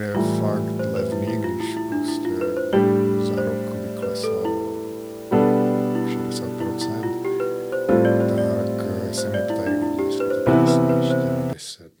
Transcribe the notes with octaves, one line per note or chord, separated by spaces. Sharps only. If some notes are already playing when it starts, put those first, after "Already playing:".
A2 E3 G3 F4
C5
B4
E4
E4
F4
E4
E4
D4
E4
F4
B4
C5
A2 G3 D4 G4 D5
C5
B4
A4
E4
B2 G3 B3 D4 A4
E4
E4
E4
F4
G4
B4
C5
A2 G3 C4 F4 A4 C5
D5
C5
D5
C5
D5
E4
D4
E4
G4
B4
C5
C3 E3 B3 E4 C5
B4
B4
C5